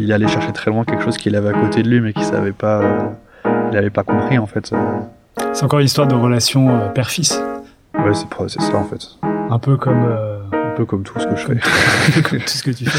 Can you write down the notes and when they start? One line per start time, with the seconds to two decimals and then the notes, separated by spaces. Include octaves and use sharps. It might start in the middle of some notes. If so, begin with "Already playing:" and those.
0.24 E3 G#3 D#4
0.87 E3 G#3 D#4
1.52 E3 G#3 D#4
2.16 E3 G#3 D#4
2.80 A#2 G#3 B3 D#4 A#4
3.45 A#2 G#3 B3 D#4 A#4
4.09 A#2 G#3 B3 D#4 A#4
4.73 A#2 G#3 B3 D#4 A#4
5.37 A#3 C#4 G#4
6.01 A#3 C#4 G#4
6.66 A#3 C#4 G#4
7.30 A#3 C#4 G#4
7.94 E3 G#3 D#4
8.58 E3 G#3 D#4
9.23 E3 G#3 D#4
9.87 E3 G#3 D#4
10.52 A#3 D#4 A#4
11.16 A#3 D#4 A#4
11.80 A#3 D#4 A#4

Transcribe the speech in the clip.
il allait chercher très loin quelque chose qu'il avait à côté de lui, mais qu'il savait pas, euh, il avait pas compris en fait. euh. C'est encore une histoire de relation euh, père-fils. Ouais, c'est ça en fait. Un peu comme, euh, Un peu comme tout ce que je fais. comme tout ce que tu fais.